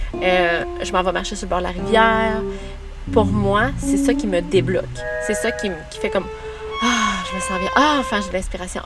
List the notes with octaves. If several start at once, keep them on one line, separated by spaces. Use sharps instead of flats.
F4
C3 G3
F#2
B2
A#1
C#4
D4
B2
B4 D#5 G#5 G#6
A4
C#6
C5